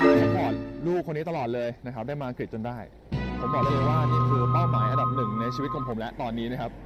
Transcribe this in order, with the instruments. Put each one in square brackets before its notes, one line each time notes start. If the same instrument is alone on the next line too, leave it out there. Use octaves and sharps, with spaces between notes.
[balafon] C#4 F4 A4 D5
[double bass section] D#2 B2 [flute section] C6 D#6